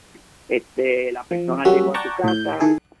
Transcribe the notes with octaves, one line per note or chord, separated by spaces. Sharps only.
F3
F#3 G3 A#3 C#4 F#4 E5
D5 F#5 G5 A5 A#5 C#6
A2 G6
D#3 E4 G#4 A4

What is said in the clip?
Este, la persona llegó a su casa,